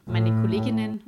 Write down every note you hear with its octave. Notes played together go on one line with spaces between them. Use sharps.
A2